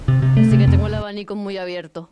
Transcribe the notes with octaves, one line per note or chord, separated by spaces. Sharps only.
C3
C3
A3
C3
F2